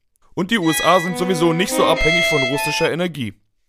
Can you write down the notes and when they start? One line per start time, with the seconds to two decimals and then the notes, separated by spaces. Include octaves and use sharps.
0.64 G#5 B6
1.09 B3
1.70 C4 D#4
1.99 E5 C7
2.54 A5 D#7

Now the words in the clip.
Und die USA sind sowieso nicht so abhängig von russischer Energie.